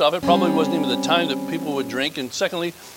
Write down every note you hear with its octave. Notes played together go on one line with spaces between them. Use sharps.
G3 C4 C#4